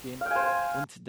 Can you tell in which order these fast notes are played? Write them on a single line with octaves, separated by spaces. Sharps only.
F5 G5 G#5 C5